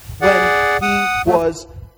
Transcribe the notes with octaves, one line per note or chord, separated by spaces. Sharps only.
G#4 D5 F#5
F#5 D#6
F#3 A3